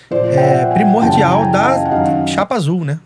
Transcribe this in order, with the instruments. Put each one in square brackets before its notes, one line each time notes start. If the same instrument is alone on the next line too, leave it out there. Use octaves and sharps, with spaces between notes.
[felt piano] A#2 F3 C5 D5
G5
E5 F#5
F#5 G#5
F#2 C#3 E3 G5 A5
G#5 A#5
D#5 F5
F#5
F#2 D#3 F#3 D#5 F5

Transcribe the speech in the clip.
é, primordial da Chapa Azul, né?